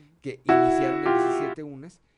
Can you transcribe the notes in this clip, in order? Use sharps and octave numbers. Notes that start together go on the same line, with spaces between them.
E4 F#4
F4 G4